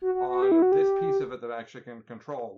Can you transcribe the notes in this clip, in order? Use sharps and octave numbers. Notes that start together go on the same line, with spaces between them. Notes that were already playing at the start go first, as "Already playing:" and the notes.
F#4
F#4
F#4
G4
E4
F#4
G4